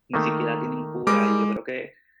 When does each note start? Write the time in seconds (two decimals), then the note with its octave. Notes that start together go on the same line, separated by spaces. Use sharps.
0.14 D#3 A3 A#3
1.07 G3 G#3 A#4 G#5 D6